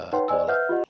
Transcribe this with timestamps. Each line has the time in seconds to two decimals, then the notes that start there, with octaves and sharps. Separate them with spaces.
0.12 D#4 B4 C#5 F#5 G5 C6
0.28 C5 D5 D#5 G#5 E6
0.47 B4 E5 F#5 F6 G6
0.69 F4 G4 D#5 F#5